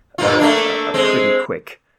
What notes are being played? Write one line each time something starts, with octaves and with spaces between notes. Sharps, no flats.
G2 A#2 F4
A3 A#3 D4
G#3 C4